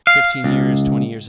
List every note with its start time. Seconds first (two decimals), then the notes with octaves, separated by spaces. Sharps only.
0.07 F5
0.44 C#2